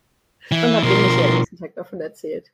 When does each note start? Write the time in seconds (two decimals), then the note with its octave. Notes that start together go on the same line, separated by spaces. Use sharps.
0.52 E3
0.83 B2 F3 A#4 C6